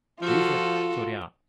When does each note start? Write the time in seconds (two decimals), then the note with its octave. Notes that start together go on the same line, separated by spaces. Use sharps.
0.22 F3 F4 F#4 A4